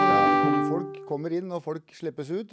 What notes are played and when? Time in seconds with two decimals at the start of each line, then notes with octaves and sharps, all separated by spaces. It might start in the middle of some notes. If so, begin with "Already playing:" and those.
Already playing: D3 G4
0.09 B3
0.26 D4
0.43 D3